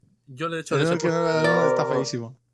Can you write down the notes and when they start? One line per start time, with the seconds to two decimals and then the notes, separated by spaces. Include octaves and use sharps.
0.96 A#4
1.44 D5